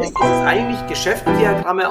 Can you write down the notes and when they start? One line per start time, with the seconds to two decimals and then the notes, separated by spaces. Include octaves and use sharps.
0.16 C6
0.20 B2 B3 E4 G5 B5
1.26 E3 G3 B3 D4 G4 G5 B5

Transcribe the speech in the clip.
Ist, das ist eigentlich Geschäftsdiagramme